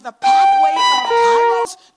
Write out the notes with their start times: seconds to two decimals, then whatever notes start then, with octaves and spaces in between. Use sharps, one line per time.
0.24 G5
0.77 B5
1.08 A#4